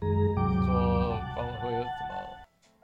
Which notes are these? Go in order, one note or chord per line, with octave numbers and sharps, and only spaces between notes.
F#2 D#3 G#3 G#4 A#5
D2 G2 C3 F#3 G5 D6
F#5 A5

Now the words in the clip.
说管委会有什么。